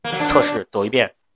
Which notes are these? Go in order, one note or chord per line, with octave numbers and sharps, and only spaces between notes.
A#3
F#3
D4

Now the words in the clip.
测试走一遍。